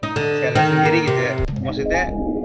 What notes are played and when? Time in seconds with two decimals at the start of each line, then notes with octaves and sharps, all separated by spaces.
0.03 D#4
0.16 D3
0.55 D#3
0.85 A#3
1.07 C3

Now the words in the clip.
saya lihat sendiri gitu ya maksudnya